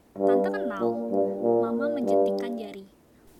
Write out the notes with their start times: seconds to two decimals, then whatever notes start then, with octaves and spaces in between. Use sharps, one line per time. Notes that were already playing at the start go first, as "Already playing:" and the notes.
0.18 G2
0.80 A#2
1.12 G2
1.43 A#2
2.05 G2